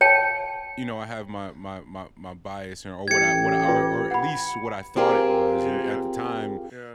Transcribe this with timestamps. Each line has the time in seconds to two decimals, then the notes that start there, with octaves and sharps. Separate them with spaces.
0.01 C#5 G5 A5
3.08 A1 G4 G#6 C#7
3.68 F4 B4
4.11 F#5 B5
4.96 C4 F4 G4 G#4 A#4